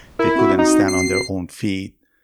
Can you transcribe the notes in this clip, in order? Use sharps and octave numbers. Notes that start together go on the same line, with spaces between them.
E4 A#4
C4 F#4
D#4
C7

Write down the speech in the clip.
they couldn't stand on their own feet